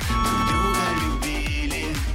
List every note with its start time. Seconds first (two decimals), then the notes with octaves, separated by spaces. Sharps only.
0.10 A#2 A4 C#6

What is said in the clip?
друг друга любили.